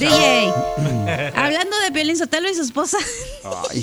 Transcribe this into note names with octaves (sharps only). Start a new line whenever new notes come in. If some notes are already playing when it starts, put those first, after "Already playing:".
F4 A4 D#5 C6 C#6